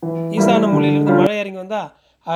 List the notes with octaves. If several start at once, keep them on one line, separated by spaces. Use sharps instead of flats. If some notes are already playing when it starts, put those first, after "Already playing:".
E3
G3 A#3 E4 A#4
D3
G3 C#4 F4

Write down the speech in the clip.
ஈசான மூலையிலேருந்து மழை இறங்கி வந்தால்